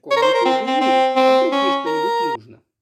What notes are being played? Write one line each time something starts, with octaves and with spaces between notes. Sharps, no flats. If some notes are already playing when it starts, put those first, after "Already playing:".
C#5
A#4
C5
A#4
C4
C4
C4
C4
C#4
A#4